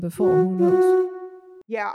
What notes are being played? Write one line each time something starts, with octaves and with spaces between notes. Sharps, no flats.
F#4
F4
F#4